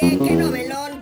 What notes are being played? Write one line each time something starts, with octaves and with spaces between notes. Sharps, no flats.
F2
F#2
C#3
E2